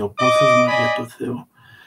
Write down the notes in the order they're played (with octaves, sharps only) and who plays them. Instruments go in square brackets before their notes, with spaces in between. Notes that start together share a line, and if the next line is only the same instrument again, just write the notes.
[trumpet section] D#5 D6
D5 D#5 G#5 B5